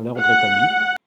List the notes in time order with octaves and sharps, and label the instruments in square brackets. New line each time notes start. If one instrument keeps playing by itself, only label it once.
[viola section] F#5